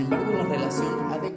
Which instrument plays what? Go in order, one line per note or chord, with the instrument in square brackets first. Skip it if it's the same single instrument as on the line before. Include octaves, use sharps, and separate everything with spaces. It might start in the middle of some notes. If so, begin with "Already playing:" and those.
Already playing: [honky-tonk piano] B2
A#3 A4
F#3
D3
A#3
D3